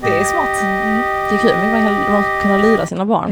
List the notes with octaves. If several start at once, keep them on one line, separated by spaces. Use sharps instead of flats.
G4 D#5